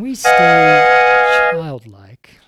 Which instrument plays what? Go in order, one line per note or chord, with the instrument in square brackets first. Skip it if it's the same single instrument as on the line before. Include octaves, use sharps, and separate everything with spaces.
[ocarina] B4 [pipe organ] D#5 F5 G#5 [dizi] F#5